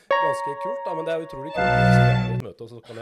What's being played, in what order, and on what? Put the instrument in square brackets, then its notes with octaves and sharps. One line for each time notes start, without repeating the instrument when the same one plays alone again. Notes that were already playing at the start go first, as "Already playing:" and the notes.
[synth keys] C#5 A#5
[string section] B1 F#3 A5 [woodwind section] B4 D#5 F5